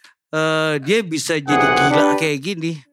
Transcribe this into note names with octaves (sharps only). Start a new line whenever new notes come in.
F#1 B1 E2 C3 G#4 F#5
D4 G4 B4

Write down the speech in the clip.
eh, dia bisa jadi gila kayak gini.